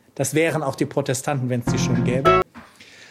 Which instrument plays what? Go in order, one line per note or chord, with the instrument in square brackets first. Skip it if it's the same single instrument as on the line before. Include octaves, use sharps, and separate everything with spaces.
[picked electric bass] A1 C3 F3
[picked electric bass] A1 [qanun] F#4 C#5 [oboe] E5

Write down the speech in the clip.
Das wären auch die Protestanten, wenn es die schon gäbe.